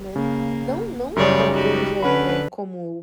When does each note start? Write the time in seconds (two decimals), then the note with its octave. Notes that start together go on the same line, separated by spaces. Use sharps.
0.16 C#3 A#3
1.16 F#2 C#3 G3 G#4 C#5 D5
1.51 D#4 F#4 G4
2.02 D3 C#4 B4 F#5 B5